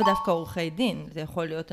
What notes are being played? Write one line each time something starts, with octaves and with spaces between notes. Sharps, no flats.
A5 A#5 C#6